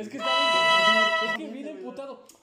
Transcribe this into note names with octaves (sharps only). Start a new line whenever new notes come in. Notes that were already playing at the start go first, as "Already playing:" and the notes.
E5 B5